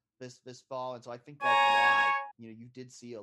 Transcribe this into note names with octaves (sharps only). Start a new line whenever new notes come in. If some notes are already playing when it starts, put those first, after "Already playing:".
C#5 G#5 A#5